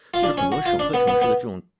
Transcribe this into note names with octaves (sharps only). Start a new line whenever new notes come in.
F4
D4
C#4
F#4
F4
D4
B3
B3
B3